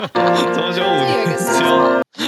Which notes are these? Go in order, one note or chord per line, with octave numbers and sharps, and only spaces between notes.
F3 A#3 F4 D5
G4
C3 A#3 F4 A#4
C5
D5